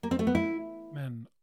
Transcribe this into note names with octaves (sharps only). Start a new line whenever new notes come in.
A#3
C4
A3
B3
E4